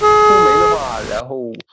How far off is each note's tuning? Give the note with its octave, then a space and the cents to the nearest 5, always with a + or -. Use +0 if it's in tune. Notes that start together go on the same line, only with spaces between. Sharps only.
G#4 +30